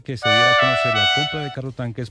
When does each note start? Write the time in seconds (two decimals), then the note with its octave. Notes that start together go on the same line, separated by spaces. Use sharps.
0.24 D5 F#5
0.59 E5
0.95 F#5